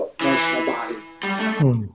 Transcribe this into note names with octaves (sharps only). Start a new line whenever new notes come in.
E3
G3
A3